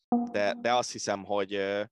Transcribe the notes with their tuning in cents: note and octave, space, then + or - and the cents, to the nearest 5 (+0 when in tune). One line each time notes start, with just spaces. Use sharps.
A#3 +40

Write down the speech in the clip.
de, de azt hiszem, hogy